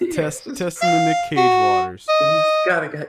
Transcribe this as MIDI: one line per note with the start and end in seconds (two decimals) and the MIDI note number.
0.82 1.25 77
1.37 1.85 66
2.08 2.68 75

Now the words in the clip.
Yeah, Test, just- testing the Nick Cage waters. He's gotta.